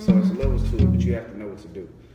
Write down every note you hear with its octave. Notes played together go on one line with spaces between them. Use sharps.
F#3 G3
F1
E2 A#2 F#3